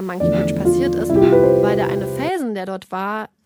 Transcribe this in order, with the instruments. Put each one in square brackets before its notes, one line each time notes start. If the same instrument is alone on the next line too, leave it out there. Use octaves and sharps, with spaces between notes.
[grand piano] E2 D3 F3 A3 D5
F4
C2 C3 G3 E4
G4
F4
B4
C5